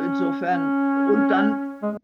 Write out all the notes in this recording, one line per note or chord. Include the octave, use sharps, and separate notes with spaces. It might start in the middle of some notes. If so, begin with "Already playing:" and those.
Already playing: C#4
C#4
G#3